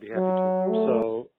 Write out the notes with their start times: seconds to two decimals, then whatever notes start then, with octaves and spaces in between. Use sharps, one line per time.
0.15 F#3
0.70 A3